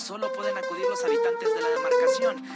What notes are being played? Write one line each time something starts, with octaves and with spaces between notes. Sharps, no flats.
C5
C5
C5
B4
A4
A#4
A4
A#4
C5
B4
C5
C5